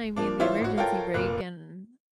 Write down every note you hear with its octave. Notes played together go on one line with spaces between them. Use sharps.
F3 A#3 D4
E3 F4 C5 C#5 E5
A1 F#4
F4 A4 A#4 C#5 G5
F1 A#2 A#3 F#6